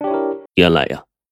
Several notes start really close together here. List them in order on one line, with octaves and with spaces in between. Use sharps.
D4 G4 C#5 E4 A#4